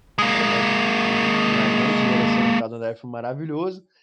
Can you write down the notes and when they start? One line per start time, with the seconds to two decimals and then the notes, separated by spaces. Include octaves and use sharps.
0.18 G#3 A#3